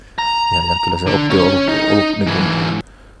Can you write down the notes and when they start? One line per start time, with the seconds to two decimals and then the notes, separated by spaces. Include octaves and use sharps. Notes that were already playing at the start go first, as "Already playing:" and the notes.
0.18 A#5
1.07 D3
1.30 C#4
1.69 D#4
2.27 G#2 E3